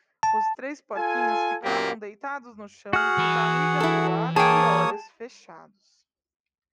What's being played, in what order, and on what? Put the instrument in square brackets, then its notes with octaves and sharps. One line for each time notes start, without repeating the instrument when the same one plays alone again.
[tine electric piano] A5
[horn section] F4 A4 G#5
F#2 A#2 A#3 B3 G4
[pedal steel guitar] F#4 F6 [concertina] G#4 F#5
[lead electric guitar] E3 B5
[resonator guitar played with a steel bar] E4 A4
[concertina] A#3 C#5 D#6 [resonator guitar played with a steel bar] G#4 G5 [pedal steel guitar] A5